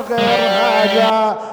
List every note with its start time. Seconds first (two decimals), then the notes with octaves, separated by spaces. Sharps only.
0.18 G#3
0.27 G3